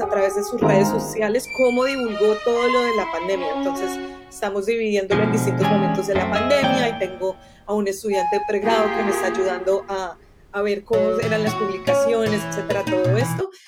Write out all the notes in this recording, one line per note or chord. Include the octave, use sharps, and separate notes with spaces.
G4 G#4 F#5 D#6
G1 D#3 G#3 C4 F4 A#5
D7
F6
D#5
C6
E4
C#4
F#4
B2 D3 F3 G#3
E3 G#3 C#4 D4 G4 G#5
F#2 A3 C4
G#4 D#5 E5
G#2 E3 A#3 C#5 D5 G5
G#5
A#3 F4 G4 G#4
F#3
E3
F#4
C#4
E3
B4
D#4
B2
E3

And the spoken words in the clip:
a través de sus redes sociales, cómo divulgó todo lo de la pandemia. Entonces, estamos dividiéndolo en distintos momentos de la pandemia y tengo a un estudiante de pregrado que me está ayudando a, a ver cómo eran las publicaciones, etcétera, todo esto.